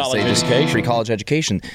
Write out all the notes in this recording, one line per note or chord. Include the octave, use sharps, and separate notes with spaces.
C#3 E3 B3 E4 F4 A4 D#5 F5